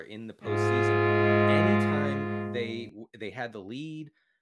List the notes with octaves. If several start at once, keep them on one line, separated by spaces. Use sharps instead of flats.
G#2 G#3 F4